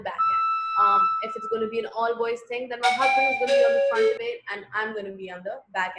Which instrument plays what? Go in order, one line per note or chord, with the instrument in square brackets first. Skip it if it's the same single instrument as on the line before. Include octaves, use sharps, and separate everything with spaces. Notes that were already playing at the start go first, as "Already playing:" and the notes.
[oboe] E6
[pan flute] F#5
G5
C#5
A4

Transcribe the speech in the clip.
back end. Um, if it's going to be an all boys thing, then my husband is going to be on the front of it and I'm going to be on the back